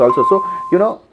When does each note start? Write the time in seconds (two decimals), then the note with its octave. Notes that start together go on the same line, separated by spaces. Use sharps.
0.09 C6